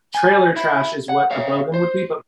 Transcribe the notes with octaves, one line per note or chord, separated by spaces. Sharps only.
G#5
E4
F#5
C#5 E5 F5
C5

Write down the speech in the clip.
trailer trash is what a bogan would be. But